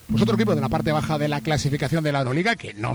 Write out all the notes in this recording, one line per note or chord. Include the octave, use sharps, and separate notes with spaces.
A#2 A3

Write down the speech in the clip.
Pues otro equipo de la parte baja de la clasificación de la Euroliga, que no